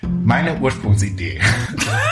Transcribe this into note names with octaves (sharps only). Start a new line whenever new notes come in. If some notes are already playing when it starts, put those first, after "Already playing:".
C2 F3
A3
F#2
A#2 B3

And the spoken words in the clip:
meine Ursprungsidee